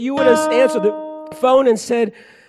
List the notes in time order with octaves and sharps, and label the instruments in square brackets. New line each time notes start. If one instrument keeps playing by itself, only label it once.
[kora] D#4